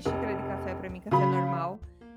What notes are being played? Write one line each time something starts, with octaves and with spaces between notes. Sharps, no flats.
F1
C#3 F#3 B5